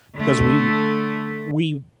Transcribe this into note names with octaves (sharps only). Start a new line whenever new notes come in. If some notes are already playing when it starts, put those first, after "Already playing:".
D3 A3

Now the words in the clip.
because we we